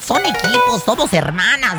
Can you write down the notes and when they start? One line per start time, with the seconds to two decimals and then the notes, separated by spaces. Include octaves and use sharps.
0.15 F#5
0.25 G#5
0.34 A#4
0.44 F#5
0.54 B4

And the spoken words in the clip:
Son equipos, somos hermanas